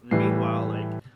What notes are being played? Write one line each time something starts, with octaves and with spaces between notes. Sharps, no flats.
A2 E3 G3 C7